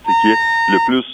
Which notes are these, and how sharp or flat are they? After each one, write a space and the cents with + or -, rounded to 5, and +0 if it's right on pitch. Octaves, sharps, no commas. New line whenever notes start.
A#5 -25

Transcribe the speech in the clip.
c'est qu'il y ait le plus